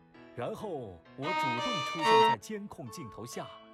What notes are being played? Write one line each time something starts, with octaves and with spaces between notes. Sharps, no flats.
D#4
D5
A3 A#5